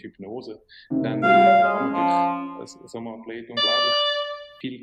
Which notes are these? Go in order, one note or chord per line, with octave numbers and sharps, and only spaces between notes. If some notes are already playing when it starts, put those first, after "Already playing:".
C3 D#3
G3 F4 F#4 F5
C#5
G#3
C#4
F3
D5